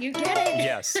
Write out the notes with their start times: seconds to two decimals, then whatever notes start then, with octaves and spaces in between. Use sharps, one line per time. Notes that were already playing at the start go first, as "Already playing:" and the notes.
0.14 E4
0.25 F#4
0.35 F5
0.46 E5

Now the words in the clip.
You get it. Yes.